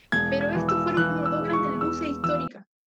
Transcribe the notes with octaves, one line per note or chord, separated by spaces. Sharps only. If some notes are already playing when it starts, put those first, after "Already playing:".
E1 G#6
G#6
E3
E6
E3 F#6
E6
G#3
C#6
E2 E6
E3 E6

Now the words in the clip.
Pero estos fueron como dos grandes luces históricas.